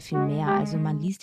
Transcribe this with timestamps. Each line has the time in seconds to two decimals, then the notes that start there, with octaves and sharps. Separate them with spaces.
0.14 G#3 F#4
0.47 G#3 G4